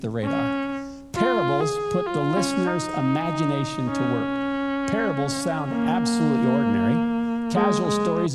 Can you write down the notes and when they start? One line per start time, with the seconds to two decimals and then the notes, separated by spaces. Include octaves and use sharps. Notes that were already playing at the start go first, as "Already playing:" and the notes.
0.23 C#4
1.15 F4
1.61 G#4
2.06 F4
2.37 C#4
2.67 D#4
3.89 C#4
5.72 A#3
7.55 G#3
7.86 G#3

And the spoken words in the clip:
the radar. Parables put the listener's imagination to work. Parables sound absolutely ordinary, Casual stories